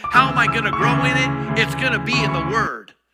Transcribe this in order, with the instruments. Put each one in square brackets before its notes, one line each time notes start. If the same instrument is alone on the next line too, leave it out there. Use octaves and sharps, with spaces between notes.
[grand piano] D6
D2 C#3 E3 E6
E6
C#6
D2 C#3 E3 D6
D2 C#3 E3
D2 C#3 E3 C#6
B5
C#6